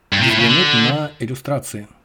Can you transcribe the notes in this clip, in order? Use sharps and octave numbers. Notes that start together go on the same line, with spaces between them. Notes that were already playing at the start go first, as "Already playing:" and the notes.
G2
C3
A2
C#3
D3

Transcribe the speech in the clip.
взглянуть на иллюстрации.